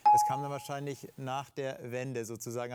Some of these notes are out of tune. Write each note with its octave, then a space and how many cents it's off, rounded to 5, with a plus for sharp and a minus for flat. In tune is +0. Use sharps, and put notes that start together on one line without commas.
G#5 +20